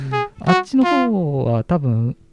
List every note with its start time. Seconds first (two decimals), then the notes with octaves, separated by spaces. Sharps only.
0.13 G#4
0.48 F#4
0.84 F4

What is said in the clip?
あっちの方は多分